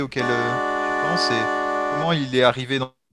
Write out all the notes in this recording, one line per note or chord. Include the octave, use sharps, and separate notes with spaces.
G#3 D4 F#4 D5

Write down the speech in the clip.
auxquelles tu penses et comment il est arrivé dans,